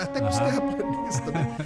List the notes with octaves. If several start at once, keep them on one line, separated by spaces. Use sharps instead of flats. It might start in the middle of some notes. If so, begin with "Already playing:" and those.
Already playing: C#4
F#5
G#5
A#3 A#5
G#5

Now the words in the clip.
até com os Aham. terraplanistas também,